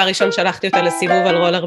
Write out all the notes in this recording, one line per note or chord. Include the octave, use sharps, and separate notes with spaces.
A#4
E4 G5 G#5
C5 D5 F5
D#4 F#4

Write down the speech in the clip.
ראשון שלחתי אותה לסיבוב על רולר